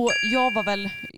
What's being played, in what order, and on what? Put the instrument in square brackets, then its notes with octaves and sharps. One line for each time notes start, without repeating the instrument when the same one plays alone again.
[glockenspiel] G#6 D7 F7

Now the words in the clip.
Och jag var väl,